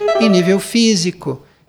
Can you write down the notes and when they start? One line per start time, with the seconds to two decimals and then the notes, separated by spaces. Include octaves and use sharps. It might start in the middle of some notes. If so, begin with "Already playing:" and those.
0.01 G#4
0.08 E5
0.15 G4
0.22 D5
0.29 E5